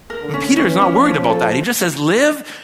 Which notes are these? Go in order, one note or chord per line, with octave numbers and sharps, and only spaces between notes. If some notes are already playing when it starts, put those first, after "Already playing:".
A#4
D3
C#4
E3 C#4
C#4
F3
C#4
A4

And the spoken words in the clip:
And Peter is not worried about that. He just says, live